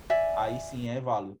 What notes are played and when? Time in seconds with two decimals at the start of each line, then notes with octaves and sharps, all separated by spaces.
0.10 D5 E5 G#5